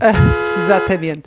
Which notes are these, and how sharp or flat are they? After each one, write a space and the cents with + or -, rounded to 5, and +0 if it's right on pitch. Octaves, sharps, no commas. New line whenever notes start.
F4 +0 G#4 +35 B4 +15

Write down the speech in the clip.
Uh, exatamente.